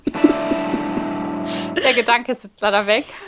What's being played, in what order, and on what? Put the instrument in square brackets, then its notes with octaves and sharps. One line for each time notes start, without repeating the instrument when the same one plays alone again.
[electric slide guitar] G#2 F#3 D4 E4 D5 E5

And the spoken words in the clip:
Der Gedanke ist jetzt leider weg.